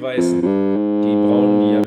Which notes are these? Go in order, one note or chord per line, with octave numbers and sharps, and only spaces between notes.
F2
F2
G2
G#2